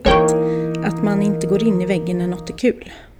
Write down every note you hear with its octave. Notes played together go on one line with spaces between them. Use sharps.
E3 A#3 D#4 C#5 D#5 G5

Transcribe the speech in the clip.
att, att man inte går in i väggen när något är kul.